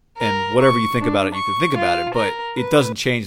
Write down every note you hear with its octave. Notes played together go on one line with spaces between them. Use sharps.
A#4
C#6
D4
C#6
F4
A#4
B4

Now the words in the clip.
and whatever you think about it, you can think about it, but it doesn't change